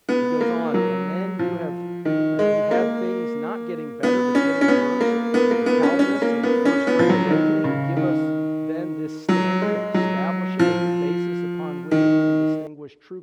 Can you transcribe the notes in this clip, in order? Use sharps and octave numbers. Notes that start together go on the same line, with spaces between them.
B3
A#3
F#3
F3
D#3
G#3
A#3
B3
C#4
C#4
B3
A#3
B3
A#3
B3
C#4
C#4
A#3
B3
C#4
B3
F3
F#3
D#3
C#3
D#3
F#3
G#3
F#3
F3
D#3